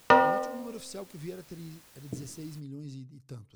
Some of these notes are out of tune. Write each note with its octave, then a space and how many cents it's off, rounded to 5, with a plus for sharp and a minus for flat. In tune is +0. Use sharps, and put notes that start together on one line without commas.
C4 -15 A#4 +40 D5 +45